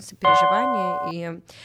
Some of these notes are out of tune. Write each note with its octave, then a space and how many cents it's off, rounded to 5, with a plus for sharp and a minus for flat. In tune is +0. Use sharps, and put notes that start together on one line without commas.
D5 -35 F#5 +0 C6 +0